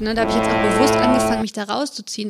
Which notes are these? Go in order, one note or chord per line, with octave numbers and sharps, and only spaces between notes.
F2 A2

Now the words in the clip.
Ne? Da habe ich jetzt auch bewusst angefangen, mich da rauszuziehen.